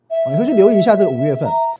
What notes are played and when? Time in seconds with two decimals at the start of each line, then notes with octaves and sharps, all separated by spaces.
0.11 E5
1.45 A#5